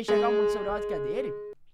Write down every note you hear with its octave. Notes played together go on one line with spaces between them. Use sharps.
G#3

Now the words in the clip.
enxergar o mundo sobre a ótica dele,